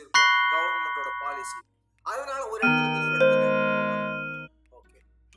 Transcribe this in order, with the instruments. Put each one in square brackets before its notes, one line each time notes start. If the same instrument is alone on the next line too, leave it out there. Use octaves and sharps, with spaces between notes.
[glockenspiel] B5 C#6 F#6 A#6 C7 G7
[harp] D#3 B3 [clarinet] G5 [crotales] F6 D#7
[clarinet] G#3 [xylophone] C5